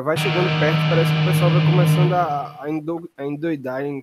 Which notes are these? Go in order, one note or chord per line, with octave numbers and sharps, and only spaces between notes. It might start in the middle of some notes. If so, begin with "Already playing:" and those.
D3 D#3